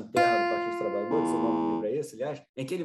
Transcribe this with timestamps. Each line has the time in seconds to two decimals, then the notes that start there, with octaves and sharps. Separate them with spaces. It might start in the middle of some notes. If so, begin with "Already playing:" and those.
0.17 F4
1.11 E2